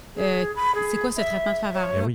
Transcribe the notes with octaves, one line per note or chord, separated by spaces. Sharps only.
G#4
B5
G#4
E5
C#5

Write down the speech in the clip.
euh, c'est quoi ce traitement de faveur-là? Ben oui.